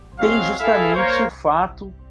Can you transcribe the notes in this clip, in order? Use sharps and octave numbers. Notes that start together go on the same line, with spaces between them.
F#3 G#3 C4 F5
E4 G#4 A4 E5 F5
A#3 C5 C#5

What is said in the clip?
tem justamente o fato